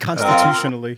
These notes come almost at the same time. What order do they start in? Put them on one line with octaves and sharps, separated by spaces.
A#4 C4 F4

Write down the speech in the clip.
Constitutionally.